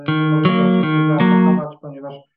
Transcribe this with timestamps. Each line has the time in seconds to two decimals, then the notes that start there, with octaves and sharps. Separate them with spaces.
0.08 D#3
0.45 F#3 A#3
0.83 D#3
1.20 F#3 A#3